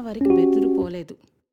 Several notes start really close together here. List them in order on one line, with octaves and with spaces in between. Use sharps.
C#4 G4 F#4